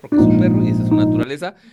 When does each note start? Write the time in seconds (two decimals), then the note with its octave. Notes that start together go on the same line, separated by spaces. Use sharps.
0.12 D4
0.18 A#1 G#2 F3 D#4
0.91 D#4